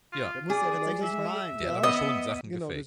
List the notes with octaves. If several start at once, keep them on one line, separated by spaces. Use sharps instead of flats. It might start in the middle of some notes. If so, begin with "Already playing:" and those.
F4
G#4 D5
E5
B3 D#5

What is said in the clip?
Ja. Der muss ja Nein, tatsächlich das meine- malen. der Ja, hat aber schon Sachen Genau, gefaked.